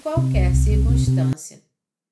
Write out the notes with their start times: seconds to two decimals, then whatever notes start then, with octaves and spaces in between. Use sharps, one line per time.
0.17 C3
0.34 C2
0.53 C2
0.71 C3
0.89 C3
1.07 C3